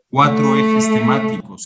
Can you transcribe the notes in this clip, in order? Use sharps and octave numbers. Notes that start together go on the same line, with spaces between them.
A3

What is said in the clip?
cuatro ejes temáticos.